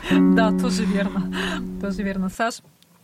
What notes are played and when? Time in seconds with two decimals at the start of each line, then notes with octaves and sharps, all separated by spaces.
0.10 F#3 C#4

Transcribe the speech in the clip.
Да, тоже верно. Тоже верно. Саш,